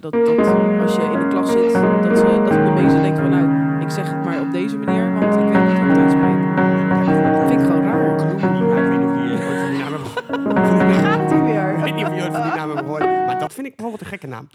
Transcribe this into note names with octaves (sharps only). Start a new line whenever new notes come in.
A#3
G#3
F#3
A#3
C#4
A#3
F#3
G#3
A#3
G#3
D#3
C#3
D#3
C#3
F#3
G#3
F#3
C#3
D#3
F#3
F#3
F#3
D#3
D#3
C#3
D#3
F#3
A#3
C#4
C#4
G#3
F#3
G#3
F#3
D#3
F#4
D#4
F#4